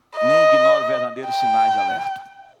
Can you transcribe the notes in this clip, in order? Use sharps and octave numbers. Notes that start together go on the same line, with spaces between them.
D#5
G5